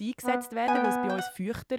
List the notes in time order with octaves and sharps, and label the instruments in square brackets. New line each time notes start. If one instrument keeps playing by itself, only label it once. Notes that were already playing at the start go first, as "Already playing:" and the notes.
[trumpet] B3
[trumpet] B3 [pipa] G#5
[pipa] G5
G#5
G5
F#5